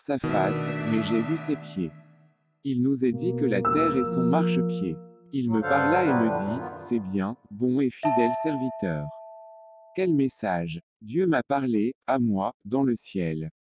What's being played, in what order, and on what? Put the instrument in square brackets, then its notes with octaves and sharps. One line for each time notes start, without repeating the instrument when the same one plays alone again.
[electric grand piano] B2 [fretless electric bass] D#3 [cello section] A3 D4 E5
[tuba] B2 [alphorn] A#3
[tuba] E1 [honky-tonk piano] E6
[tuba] F3
[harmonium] F#3
G2 D3 D4 A4 C5 F5
F#3 G3 B3 C4 E4 B4
A#2 D3 G3 D4
F#2 A#2
D#3 B3 F4
[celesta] E5 A5